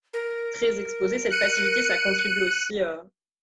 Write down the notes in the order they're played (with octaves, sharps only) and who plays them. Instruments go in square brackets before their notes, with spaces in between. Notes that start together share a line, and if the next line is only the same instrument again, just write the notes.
[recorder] A#4
[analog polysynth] F#6 C#7 D#7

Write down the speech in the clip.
très exposé. Cette passivité, ça contribue aussi